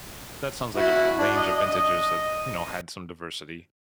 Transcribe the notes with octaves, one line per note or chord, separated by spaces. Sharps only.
E4 F#4
D4
D#5
D#5